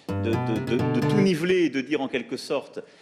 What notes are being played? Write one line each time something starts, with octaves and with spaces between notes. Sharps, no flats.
G2
B2
C3
C3
B2 D3
B2 D3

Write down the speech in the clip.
de, tout niveler et de dire en quelque sorte